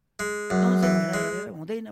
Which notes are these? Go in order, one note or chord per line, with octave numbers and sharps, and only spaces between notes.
G#3
F#2
E3
G#3